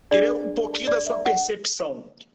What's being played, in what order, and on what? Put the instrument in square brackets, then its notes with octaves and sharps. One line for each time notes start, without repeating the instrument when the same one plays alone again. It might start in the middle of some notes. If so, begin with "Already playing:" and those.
[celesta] D4 G#4 D5
D5
E5
F#5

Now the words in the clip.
Queria um pouquinho da sua percepção